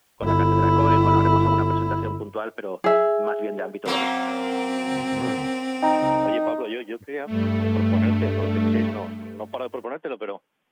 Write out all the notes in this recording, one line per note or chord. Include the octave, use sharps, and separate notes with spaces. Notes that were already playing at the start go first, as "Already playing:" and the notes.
G1 E4
G#4 E5
F#2 A#3 C4
D#4 G5 A#5
G2 A3